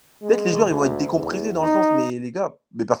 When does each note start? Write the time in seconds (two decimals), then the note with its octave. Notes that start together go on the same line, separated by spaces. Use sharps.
0.22 G#3
0.70 D2
1.14 E2
1.62 D#4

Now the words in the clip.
Peut-être les joueurs, ils vont être décompressés dans le sens, mais les gars, mais parce